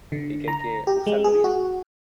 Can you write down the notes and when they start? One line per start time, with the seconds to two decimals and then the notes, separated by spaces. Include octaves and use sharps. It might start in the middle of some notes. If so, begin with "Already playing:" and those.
0.12 D3
0.48 A#5
0.87 G4
1.06 G#3
1.24 G#4
1.44 F#4